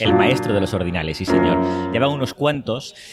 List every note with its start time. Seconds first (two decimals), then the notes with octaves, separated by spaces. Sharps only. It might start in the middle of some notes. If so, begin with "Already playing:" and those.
0.05 A#2 F#3 D4 F4
1.27 F#2 F3 A#3